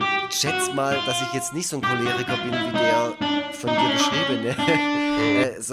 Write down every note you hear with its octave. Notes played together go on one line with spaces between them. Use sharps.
G4
F#4
F4
G4
F#4
F4
E4
D#4
D4
D#4
D4
C#4
D4
C#4
D4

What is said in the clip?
schätze mal, dass ich jetzt nicht so ein Choleriker bin wie der von dir beschriebene. Mhm.